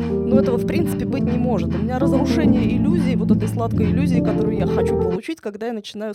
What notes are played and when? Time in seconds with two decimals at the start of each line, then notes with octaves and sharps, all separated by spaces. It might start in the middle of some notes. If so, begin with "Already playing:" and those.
Already playing: E2 E3 A#3
0.10 G3
0.31 A1 A2 F3 G3
0.74 A1 G2 D3
1.10 A#3
1.16 E2 D3 F3 A3
1.59 E2 C3 E3
2.02 E1 E2 E3 E4
2.15 C4
2.30 A#3
2.43 A#1 A2 F3 A3
2.87 A#1 A2 F3
3.29 A1 A2 E3
3.71 F1 F2 D3 F3
4.14 D2 C3 E3 D4
4.24 F4
4.35 A4
4.46 A4
4.57 E1 E2 E3 G4
4.67 A4
4.78 A#4
4.88 G4
4.99 F3 A4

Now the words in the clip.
Но этого, в принципе, быть не может. У меня разрушение иллюзии, вот этой сладкой иллюзии, которую я хочу получить, когда я начинаю